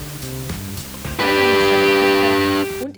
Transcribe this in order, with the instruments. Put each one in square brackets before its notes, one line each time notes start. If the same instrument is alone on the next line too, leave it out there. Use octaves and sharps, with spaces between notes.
[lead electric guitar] D4 B4 [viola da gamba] G4